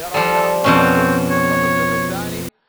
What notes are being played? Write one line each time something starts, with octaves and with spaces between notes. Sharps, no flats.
F3 G3 A4
F2 B2 C4 C#4
C#5